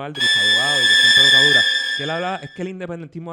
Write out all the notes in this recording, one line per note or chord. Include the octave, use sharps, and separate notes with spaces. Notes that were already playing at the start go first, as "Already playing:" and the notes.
G#6 A6